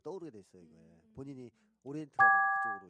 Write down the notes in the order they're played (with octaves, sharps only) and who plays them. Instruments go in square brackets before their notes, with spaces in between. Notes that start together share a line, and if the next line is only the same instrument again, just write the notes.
[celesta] G5 D6 G#6